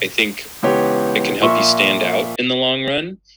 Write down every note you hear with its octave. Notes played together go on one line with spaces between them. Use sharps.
C#2 E3 B3 G4 C#5
A#2 F3 E5 C#6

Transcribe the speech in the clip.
i think it can help you stand out in the long run